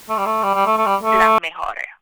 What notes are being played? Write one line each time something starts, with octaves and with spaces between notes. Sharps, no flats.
A3
G3
A3
G3
G3
A3
A3
G3
A3